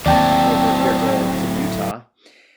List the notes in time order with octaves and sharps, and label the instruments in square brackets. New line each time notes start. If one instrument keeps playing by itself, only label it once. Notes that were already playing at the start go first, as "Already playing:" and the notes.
[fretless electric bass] D#2 [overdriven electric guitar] A2 F#3 [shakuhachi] C4 [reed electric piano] D5 G5 A5